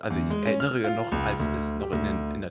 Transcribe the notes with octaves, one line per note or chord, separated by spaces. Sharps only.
E2
G#3
C#4
F6
F4
C#2
D2
G4
D2